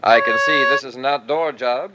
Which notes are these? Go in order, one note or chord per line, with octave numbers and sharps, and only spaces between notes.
C#5